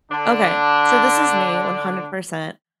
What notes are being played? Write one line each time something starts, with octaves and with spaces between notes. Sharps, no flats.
D3 D4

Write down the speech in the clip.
Okay. So this is me 100%.